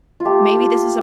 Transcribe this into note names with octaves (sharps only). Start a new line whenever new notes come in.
F4
A3 G4
F4